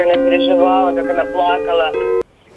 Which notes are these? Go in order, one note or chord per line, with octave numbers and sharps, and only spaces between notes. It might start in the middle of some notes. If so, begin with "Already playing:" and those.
Already playing: F4 C5
C#4
G#4
D4
A4
F#4 A#4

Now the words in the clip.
она переживала, как она плакала.